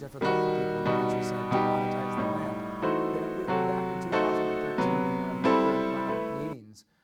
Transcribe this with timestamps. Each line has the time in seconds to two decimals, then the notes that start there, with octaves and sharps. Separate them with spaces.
0.21 D#3 G3 D#4 F#4
0.86 B2 G3 D#4 F#4
1.51 B2 G3 D#4 G4
2.17 A2 G3 D#4
2.82 E3 A3 D#4 F#4 C5
3.47 C3 F#3 C4 F#4 A4
4.12 A3 D#4 F#4 A4 C5
4.78 C3 F#3 B3
5.44 G3 C4 E4 A4 C5
6.08 A3 E4 B4